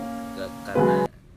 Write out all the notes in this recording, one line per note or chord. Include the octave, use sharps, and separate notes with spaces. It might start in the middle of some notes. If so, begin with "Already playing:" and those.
Already playing: A#3 C#4
F#2 C#3 G#3 B4